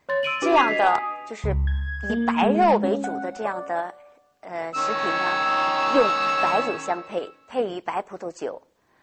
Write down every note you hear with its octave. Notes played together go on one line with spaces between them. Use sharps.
C#5 C6 A6
E6 D7 D#7 F#7
D4 F#4 G4 B4 D6 D#7
G#6 B6 C7 D#7 F7
D#5 B6
G#5 D#6
C#2
G#6
A#3
G#3
C#4
F#5
D5
D#3 C#4 E6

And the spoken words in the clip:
这样的就是以白肉为主的这样的呃食品呢，用白酒相配，配于白葡萄酒。